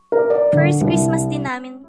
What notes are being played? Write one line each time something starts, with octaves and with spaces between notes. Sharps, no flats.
A#4
D5
D3
C2